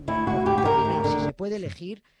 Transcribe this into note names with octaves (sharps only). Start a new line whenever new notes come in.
D2 E4
D2 F#4
D2 G4
G4
D2 A#4
D2
D3